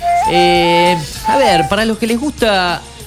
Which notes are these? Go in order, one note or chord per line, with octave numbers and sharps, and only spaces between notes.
F5
A5
G5
A5
A5
A5
G5